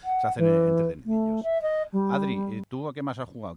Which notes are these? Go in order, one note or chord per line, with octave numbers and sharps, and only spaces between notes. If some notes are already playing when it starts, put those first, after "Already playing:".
F#5
E3
A3
E5
D#5
G3